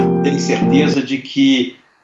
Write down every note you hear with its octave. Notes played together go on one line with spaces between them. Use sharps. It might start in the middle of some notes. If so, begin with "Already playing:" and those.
Already playing: C3 F3 A#3 G4 G5
C3 F3 A#3